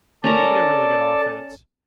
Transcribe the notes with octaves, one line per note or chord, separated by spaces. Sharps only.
C#4 A4 A#4 D5 A5 A#5